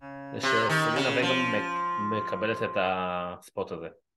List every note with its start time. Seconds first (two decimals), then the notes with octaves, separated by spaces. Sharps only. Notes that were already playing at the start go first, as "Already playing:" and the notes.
Already playing: C#3
0.43 C3
0.70 D#3
0.96 C#3
1.22 F3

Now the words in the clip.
זה שסלינה וגה מק- מקבלת את הספוט הזה.